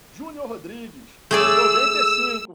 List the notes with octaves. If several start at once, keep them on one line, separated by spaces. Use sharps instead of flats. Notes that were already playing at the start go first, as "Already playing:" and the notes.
A3 G#4 D5 E6